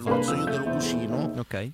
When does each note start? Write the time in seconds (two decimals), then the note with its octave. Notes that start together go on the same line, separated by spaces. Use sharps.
0.07 C2 C3 A#3 D4 G#4 B4
0.28 F2 E6
0.47 A3 G6
0.66 E2 C5 E5
0.83 B3 G#4
1.10 D#2 E5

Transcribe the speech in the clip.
merluzzo. Io te lo cucino, Ok.